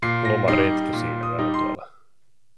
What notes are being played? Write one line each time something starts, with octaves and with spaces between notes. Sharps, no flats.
A#2 C7
A#6
G3 D#4 C7
A#2
D#6
G3 D#4
C6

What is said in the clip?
lomaretki siinä vähän tuolla